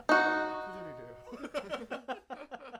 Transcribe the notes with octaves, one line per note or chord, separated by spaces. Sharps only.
D#4 F#4